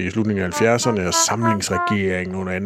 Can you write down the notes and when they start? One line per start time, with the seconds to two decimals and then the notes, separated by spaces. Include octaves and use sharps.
0.52 D4
0.82 D#4
1.12 E4
1.43 E4
1.72 F4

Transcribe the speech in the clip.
i slutningen af 70'erne, og samlingsregeringen under 2.